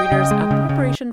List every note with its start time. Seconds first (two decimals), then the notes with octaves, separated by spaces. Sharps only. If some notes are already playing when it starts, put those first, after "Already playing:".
Already playing: D#5 G5 D#6
0.12 C#3
0.31 G#3
0.51 C#3
0.69 C#3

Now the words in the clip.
readers a preparation